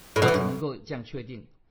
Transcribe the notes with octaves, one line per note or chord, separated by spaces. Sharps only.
A2
B2
E3
F#2